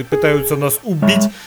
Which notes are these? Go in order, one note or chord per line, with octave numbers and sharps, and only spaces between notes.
G#4
G#3 C#5 E5